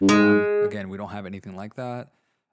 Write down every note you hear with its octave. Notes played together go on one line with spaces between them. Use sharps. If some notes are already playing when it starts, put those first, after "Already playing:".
G2
G#2 G#3